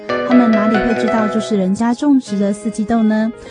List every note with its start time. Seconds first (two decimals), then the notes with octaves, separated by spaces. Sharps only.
0.09 B2 D5
0.31 B2 E5
0.53 B2 E5
0.74 B2 F#5
0.96 B2
1.08 E5
1.18 B2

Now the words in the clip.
他们哪里会知道这是人家种植的四季豆呢？